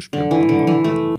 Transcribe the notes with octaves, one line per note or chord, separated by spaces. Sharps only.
D3
E3
D3
E3
A3